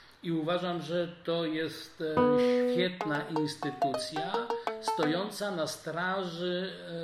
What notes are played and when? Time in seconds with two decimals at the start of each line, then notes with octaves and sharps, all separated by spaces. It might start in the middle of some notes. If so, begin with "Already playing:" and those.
2.17 B3
3.01 G#3
3.15 A3
3.36 A#4
3.63 F#4
3.82 F5
3.94 D#5
4.16 G4
4.34 A#4
4.50 A#4
4.67 A3
4.88 A4
5.03 B3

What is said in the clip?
I uważam, że to jest świetna instytucja stojąca na straży